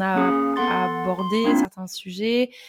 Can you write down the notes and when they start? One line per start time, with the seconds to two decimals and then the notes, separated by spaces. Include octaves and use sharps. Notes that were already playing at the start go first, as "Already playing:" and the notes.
0.14 A#3 C#4 G#4 F5
0.56 B3 A4 F#5 C6 A6
1.19 C6
1.44 A#3 C4 D4 D#4 F4